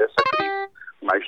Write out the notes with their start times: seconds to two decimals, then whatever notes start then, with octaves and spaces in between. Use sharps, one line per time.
0.19 C#5
0.26 C5
0.33 D#5
0.40 G4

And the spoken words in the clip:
essa crise. Mas